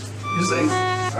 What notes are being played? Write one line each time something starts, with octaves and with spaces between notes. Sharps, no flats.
D6
F#4